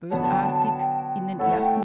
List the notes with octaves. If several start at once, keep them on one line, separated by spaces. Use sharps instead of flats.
D3 F#3 B3 F#4 C#5 A5
G5
A5
A5
G5
A3 E4 A4 C#5 F#5
G5